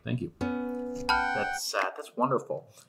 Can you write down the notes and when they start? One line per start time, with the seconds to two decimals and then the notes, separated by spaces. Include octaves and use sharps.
0.41 B3 C#4
1.09 F#5 G5 A5 B5 F6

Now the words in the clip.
Thank you. That's uh, that's wonderful.